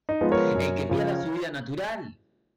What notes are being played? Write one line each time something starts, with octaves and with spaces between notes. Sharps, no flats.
D#4
F3 G#3 B3
A#4 C#5
F#2
C#3 F3